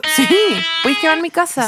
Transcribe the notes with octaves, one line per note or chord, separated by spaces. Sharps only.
D#4
E4
E4
G#4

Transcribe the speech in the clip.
Sí, puedes quemar mi casa.